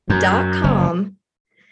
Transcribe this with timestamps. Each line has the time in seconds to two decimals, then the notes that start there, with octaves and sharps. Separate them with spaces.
0.10 F#2
0.64 F#1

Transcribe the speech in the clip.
dot com.